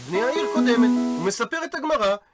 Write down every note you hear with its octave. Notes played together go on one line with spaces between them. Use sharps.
E4
G#4
B3
B3
E4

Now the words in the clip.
בני העיר קודמת. הוא מספר את הגמרא,